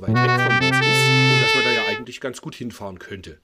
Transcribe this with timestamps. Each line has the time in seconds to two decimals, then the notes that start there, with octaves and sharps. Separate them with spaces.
0.08 A2
0.15 B2 F#4
0.27 F#4
0.38 G4
0.49 G4
0.60 C3 A4
0.71 G4
0.81 A4